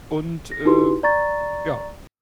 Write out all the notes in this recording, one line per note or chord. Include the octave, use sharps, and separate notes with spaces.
A#6
D#4 E4 F#4 G4 B4 C6
D5 A#5 C#6 A6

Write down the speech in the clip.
Und äh, ja,